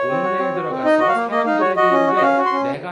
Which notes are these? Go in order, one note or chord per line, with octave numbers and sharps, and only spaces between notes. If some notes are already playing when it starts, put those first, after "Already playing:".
Already playing: C#5
C4
F#4
C4
F#4
C4
D#4 D#5
F#4 D#5
F5
A#3
A#3 D#5
D#4 F5
F#4 C#5
F#4 D#5
C#4
F#4
D#5
C#4 F5
F#4
C6
C#4